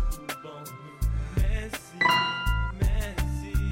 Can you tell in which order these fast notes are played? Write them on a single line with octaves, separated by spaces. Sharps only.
B6 B5 F6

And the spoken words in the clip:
nous bon. Merci, merci